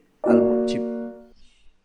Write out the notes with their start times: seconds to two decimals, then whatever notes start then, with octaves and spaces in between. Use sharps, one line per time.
0.24 A#3 F#4 D5